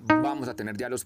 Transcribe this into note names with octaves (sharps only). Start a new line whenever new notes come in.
D#4